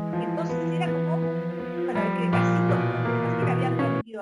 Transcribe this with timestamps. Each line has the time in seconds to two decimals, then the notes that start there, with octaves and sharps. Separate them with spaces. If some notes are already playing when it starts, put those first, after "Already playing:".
Already playing: E3 G#3
0.13 F3
0.49 B3
0.87 B3
1.22 F3 B3
1.60 B3
1.95 G3
2.33 A#2
2.69 B2 E3
3.05 A#3
3.42 B2
3.79 C#4